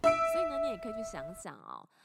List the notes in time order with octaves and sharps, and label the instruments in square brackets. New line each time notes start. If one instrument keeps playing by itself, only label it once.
[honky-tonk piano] E5 E6 D7